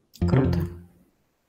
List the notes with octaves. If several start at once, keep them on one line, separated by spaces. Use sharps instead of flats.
F2
C3
F2